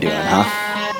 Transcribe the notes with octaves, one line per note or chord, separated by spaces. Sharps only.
G#3
G3
A#3
G#3
G#3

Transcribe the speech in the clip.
doing, huh?